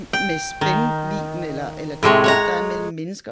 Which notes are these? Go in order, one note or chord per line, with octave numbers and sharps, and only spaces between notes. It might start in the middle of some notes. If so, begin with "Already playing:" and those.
G5
D#3
A2 C3 G#3 C#5
C#5 F#5 A#5